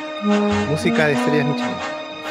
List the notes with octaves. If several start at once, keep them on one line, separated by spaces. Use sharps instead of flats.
G#3
A#3
B3